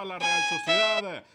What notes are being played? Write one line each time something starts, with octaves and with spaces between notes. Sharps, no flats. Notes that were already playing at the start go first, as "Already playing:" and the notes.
G#5
E5